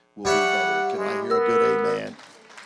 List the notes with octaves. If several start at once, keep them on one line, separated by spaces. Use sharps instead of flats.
G3 C#5 E5 F#5
G#3
B3 A#4 E6